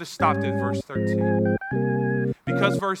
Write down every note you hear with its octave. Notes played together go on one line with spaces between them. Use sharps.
G#2 G3 C#4 G#5
G#2 F3 G#3 C4 A#5
G#5
G5
G5
C3 G3 A#3 G#5
C3 F3 A#3 C#4 F5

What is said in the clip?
have stopped at verse 13. Because verse